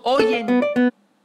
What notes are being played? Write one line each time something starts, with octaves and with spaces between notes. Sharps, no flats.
A4
F5
B3
D5
B3